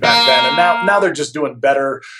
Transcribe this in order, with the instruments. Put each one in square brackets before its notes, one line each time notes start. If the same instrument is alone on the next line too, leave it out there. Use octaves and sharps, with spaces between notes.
[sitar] A#3